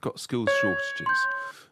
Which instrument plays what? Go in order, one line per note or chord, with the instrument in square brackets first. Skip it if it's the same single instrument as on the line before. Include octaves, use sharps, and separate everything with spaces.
[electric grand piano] C#5 [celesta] G#6
[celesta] C6 G6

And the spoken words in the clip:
got skills shortages,